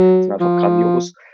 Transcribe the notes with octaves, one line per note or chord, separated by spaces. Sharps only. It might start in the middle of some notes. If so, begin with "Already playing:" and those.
Already playing: F#3
F3